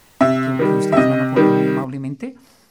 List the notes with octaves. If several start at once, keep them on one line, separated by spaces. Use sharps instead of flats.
C3 E5
D#3 G3
E5
C3 D#5
D#3 G3